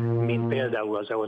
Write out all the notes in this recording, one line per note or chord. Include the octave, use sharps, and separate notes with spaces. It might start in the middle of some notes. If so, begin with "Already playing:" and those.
Already playing: A#2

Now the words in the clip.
mint például az